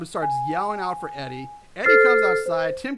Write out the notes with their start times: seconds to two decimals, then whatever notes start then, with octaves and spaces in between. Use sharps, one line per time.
0.22 G#5
1.84 A4 C5 F6 A6 C7
2.46 C5